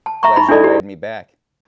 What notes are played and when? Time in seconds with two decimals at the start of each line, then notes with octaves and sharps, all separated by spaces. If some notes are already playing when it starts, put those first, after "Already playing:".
0.06 A5
0.23 E5 A#5 C#6
0.36 D#4 B5
0.49 D4 E4 G#4 A4 D5 D#5
0.64 G4